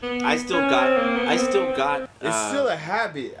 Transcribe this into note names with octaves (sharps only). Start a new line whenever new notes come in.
B3
C#4
C4
A#3
B3
C4
C4
C4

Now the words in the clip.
I still got I still got it's uh, still a habit.